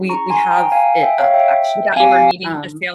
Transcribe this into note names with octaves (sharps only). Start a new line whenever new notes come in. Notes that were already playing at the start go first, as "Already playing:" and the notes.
Already playing: C#4 E4 G#4
A#5 C#6
A#5
G#5 C6
G5 A#5
F5 G#5
E5 G5
C#5 F5
E5 G5
C4 G4 F5 G#5
F5 G#5